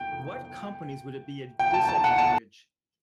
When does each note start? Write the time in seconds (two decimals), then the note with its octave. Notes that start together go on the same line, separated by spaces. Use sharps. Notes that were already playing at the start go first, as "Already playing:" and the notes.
Already playing: G5
1.59 G5
1.74 A5
1.89 A5
2.04 F#5
2.18 A5